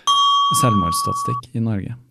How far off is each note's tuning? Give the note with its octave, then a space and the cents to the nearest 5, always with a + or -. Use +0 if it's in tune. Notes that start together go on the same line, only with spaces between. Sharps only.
C#6 +30